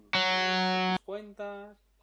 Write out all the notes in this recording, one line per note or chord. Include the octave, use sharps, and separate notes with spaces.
F#3